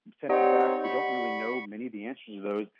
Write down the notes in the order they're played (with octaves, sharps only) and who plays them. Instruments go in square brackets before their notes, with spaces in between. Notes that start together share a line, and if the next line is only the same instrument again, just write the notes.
[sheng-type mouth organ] C4 D#4 C#5 [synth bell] G4 D5 F#5
[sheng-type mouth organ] B5 C#6